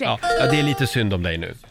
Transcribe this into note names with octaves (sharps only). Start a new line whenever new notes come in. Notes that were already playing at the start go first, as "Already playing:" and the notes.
F4
A#4
E4
A#4
G4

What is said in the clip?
Ja, ja, det är lite synd om dig nu.